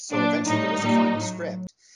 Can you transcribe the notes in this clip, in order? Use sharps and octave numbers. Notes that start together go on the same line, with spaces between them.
A#2 F#3 D4
A2 G3 D#4
A#2 G3
A2 F#3